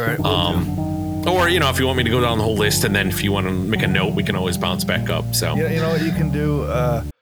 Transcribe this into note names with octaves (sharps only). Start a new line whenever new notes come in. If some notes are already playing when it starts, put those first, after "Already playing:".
D3
G#1 F#2 D3 D#3
D3
D#3
F1 F2 C3
D#3
D3
E3
D#3
G#1 G2 D3 F3
E1 D2 D3 F#3
F3
E3 F#3
G#3
F3 G3
A#1 A#2
G3
F#3
F3
E3 F#3
D2 D3
D3 E3